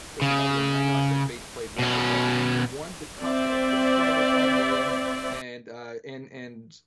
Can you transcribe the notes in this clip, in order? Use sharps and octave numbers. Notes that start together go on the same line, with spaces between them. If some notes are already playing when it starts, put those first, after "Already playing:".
C#3
B2 C#4
C4 C5 D5 E5